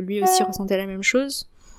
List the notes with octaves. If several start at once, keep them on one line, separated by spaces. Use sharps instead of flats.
F#4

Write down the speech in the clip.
lui aussi ressentait la même chose